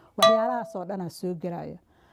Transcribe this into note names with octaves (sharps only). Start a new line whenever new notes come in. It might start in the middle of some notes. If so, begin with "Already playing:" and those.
E5 D6